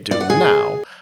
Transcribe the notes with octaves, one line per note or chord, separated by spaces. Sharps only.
D5
F#5
G#4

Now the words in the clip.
do now